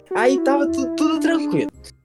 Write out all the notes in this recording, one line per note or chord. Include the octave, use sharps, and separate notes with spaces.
F#4
E4
D4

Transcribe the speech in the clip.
Aí tava tu- tudo tranquilo.